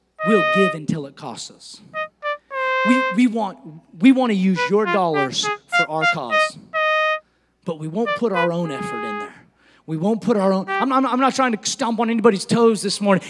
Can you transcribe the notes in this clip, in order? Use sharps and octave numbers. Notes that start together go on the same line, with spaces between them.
D#5
D#5
D5
C5
B4
F4
G4
G#4
F5
F5
D#5
D#5
D5
B4
G#4
G4